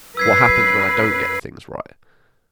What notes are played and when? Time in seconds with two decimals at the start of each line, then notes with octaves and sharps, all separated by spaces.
0.17 F#2 B4 E6 G#6 C7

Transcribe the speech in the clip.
what happens when I don't get things right